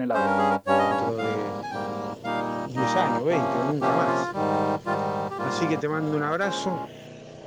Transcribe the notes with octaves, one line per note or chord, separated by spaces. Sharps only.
G2 G3 C#4 C5
A#4
G#4
A#4
G2 G3 C#4 C#5
D#5
C#5
G#2 G3 A#3 F5
G#5
G#2 G3 A#3 G5
A#2 G3 A#3 D#4 F5
A#2 G3 A#3 D#4 D#5
C3 F3 A#3 C#4
C3 F3 A#3 C#4 G4
F4
G#2 D#3 G3
G#2 D#3 G3 F4
G4
G#2 G3 A#3 F4
G#2 G3 A#3
A#2 G#3 C#4 C5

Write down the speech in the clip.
el audio. dentro de 10 años, 20 o nunca más. Así que te mando un abrazo